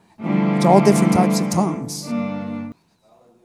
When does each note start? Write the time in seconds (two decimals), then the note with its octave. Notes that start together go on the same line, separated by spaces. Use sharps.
0.22 D3 E3 F3 G3 A3
2.05 G2 A#3 D4